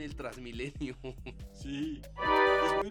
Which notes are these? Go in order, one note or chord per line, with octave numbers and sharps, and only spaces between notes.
D#4 G4 B4 D5 B5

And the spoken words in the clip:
el Transmilenio. Sí, y es muy